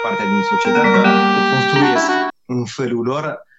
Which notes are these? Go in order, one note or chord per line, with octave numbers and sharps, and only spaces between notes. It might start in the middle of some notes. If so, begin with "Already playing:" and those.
Already playing: A#4
B3 A#4
A#3
G3 A#4
F#3
A#3 G4
D4
C#4 F#4
E4
F#4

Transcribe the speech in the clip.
parte din societate, dar o construiesc în felul lor,